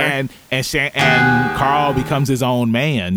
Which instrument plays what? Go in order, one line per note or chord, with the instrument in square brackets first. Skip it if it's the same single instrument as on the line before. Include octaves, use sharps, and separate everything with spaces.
[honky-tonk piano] D#2 G4 [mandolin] G#4 F#5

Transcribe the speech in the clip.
And and Shan- and Carl becomes his own man.